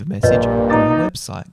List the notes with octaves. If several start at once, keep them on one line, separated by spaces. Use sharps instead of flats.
A#1 G2 A#2 B4 C#5 D#5
D#4 A#5 D6 A6